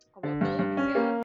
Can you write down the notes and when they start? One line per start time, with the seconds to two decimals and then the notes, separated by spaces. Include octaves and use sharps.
0.23 D3
0.41 G2
0.59 G2
0.77 C#4
0.95 A#3